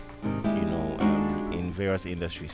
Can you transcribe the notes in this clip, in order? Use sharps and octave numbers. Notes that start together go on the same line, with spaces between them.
G#2 C3 D#3
D#2 G3 G#3 E4 G4
G#3 D4 D#4 F4 F#4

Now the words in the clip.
You know, um, in various industries.